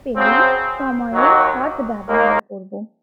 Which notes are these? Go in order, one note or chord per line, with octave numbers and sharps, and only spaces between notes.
C#3 F#3 C4
D#2 D#3 F#3
D#2 D#3 A#3